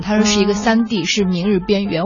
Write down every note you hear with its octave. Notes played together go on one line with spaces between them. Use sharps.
G#3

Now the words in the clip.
他说是一个三 D，是《明日边缘》。